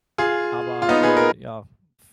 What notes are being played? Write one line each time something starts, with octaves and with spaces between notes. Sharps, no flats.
F4 G#4
F4
B3 D#4
G#4 B4
A#4